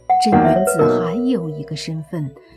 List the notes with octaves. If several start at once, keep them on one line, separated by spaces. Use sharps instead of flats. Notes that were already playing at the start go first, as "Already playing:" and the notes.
F#5
E2 D#3 F#3 A#3 F#5
E5
C#5
B4
B2 F#3 A#3 D#4 A#4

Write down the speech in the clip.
镇元子还有一个身份，